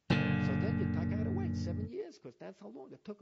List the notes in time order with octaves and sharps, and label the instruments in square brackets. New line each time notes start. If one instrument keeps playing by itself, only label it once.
[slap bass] F#1 A#2 D3